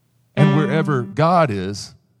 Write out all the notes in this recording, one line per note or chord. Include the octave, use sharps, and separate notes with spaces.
G3